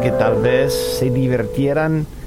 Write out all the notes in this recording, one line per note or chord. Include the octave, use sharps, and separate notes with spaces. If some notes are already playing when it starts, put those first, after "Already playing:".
Already playing: C2 B2 G3 C4 C5 D5 E5 G5
C5
B4
A4
B4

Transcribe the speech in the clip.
que tal vez se divirtieran